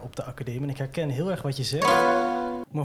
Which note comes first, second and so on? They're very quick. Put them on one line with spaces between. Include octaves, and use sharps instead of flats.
C#5 B3 F4 B4